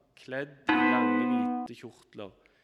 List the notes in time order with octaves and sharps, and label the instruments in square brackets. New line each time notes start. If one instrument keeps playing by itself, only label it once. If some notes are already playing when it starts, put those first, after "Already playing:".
[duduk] B3 [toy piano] D#4 [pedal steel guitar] B4 C5 F#5